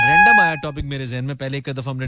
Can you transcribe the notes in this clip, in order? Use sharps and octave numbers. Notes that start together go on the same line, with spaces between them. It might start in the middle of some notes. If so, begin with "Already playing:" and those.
Already playing: G#5